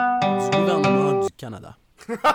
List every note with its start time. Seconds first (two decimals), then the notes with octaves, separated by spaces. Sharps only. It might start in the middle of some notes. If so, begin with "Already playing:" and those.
Already playing: B3
0.22 G3
0.52 G3
0.84 G3